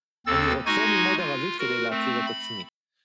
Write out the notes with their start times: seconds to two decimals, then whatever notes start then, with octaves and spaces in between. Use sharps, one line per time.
0.26 D#2 C4 A4 E6 A6
0.66 G#3 D#4 F#4 G#5 C#6 G#6
1.18 F4
1.59 F#4 A#4
1.91 A3 C4
2.26 B5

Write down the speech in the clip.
אני רוצה ללמוד ערבית כדי להכיר את עצמי.